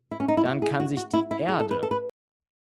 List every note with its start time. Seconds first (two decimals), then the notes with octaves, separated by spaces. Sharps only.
0.11 E4
0.20 C#4
0.28 D#4
0.37 E4
0.45 F#4
0.62 G#4
0.80 F#4
0.97 F#4
1.13 E4
1.31 E4
1.48 G#4
1.60 A4
1.71 B4
1.83 A4
1.91 B4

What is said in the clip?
dann kann sich die Erde